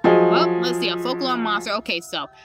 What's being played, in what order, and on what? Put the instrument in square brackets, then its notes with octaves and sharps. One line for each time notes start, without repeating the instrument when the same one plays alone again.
[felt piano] F3 F#3 G#4 D#5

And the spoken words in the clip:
Well, let's see. A folklore monster. Okay, so